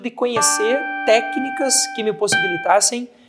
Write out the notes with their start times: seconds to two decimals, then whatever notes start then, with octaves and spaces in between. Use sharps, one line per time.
0.36 D4 G5
2.32 G5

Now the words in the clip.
de conhecer técnicas que me possibilitassem